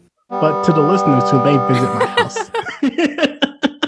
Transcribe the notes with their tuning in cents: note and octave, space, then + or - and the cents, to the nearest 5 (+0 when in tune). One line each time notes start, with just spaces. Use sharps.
G3 +0 B3 -15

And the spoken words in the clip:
But to the listeners who may visit my house,